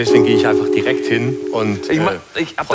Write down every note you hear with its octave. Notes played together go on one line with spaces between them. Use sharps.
D4 F#4 G#4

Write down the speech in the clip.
deswegen gehe ich einfach direkt hin und Ich, äh, ich habe freu